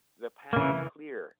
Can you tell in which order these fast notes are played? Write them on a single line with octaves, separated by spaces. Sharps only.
A#3 C#3 E3